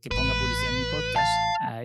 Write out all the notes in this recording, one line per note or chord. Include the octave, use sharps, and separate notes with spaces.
A1 G#2 B4
F5 A5 A6